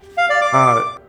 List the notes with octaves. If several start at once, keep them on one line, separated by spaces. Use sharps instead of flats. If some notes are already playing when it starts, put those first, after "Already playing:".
F5
D5
D6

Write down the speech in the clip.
Uh,